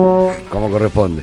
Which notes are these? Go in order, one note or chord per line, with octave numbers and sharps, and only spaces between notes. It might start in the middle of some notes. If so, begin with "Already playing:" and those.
Already playing: F#3